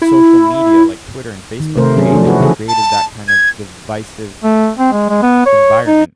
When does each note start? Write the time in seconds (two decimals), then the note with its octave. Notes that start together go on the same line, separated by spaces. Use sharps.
0.02 E4
1.60 D#3
1.77 C3 A3 A#4 C5
1.97 F#3 C#4 G#4
2.12 F3 A3 D4
2.25 E4 F#4 B4
2.40 C#3 E3 G#4 A4
2.68 A5
3.28 G#6
4.44 A3
4.79 C4
4.92 G#3
5.10 G#3
5.23 B3
5.46 C#5
5.87 D#4